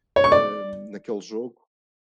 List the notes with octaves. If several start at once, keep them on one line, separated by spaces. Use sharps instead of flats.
C#5
C#6
D5